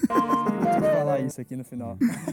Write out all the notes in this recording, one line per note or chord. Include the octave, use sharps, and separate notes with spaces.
A#3 C6
C6
G#3
F#3
F5
E3
D3 D#5
D5
C#5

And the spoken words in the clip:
eu resolvi que eu tinha que falar isso aqui no final.